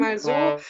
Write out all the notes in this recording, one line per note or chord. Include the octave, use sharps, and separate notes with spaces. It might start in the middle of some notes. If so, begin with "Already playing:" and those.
D3